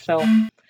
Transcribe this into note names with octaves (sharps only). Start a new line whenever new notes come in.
A3